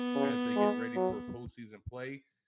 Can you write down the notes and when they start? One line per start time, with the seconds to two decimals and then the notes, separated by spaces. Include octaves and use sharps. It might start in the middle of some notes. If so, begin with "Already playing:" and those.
Already playing: B3
0.15 C#3
0.56 G#3
0.96 F#3